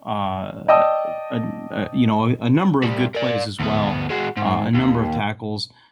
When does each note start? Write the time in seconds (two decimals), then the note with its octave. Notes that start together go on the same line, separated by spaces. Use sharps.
0.68 D5 D#5 G5 A5 D#6 E6
2.83 C3 G3
3.14 A#4 D5
3.60 D2 B3
4.10 G#3 F#4
4.37 G#2
4.74 D#2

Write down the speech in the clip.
uh, a, a you know a, a number of good plays as well, uh, a number of tackles.